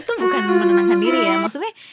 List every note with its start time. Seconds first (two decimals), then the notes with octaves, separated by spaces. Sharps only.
0.19 F#4
0.49 F4
1.07 E4